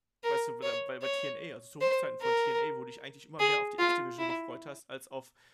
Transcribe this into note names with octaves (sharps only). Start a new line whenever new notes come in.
A#4
C#5
C#5
C5
A#4
G#4
F4
E4